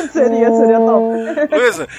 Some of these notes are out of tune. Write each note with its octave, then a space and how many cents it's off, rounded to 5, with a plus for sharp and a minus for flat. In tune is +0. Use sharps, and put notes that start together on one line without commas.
A#3 -45